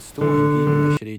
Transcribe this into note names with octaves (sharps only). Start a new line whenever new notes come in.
D3
D3